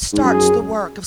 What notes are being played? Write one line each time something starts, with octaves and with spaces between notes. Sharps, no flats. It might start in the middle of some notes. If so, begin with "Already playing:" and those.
G#2
F#2 G#4